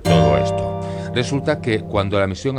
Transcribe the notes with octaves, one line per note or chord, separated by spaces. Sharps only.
G2 E3 G4 D5 F5 A#5